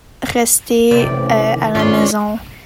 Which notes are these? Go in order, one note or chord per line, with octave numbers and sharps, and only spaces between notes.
C3 D5 G5 B5
E3 A3 C#4
D#3
G#2 C#4 D4 F4 C6